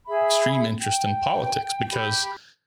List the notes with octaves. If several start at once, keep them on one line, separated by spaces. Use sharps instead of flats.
G#4 E5 B5
G5
G4 B5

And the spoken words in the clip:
extreme interest in politics because